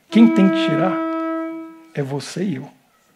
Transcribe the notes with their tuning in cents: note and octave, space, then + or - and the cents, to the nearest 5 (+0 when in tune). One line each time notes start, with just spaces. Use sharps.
E4 -25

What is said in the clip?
Quem tem que tirar é você e eu.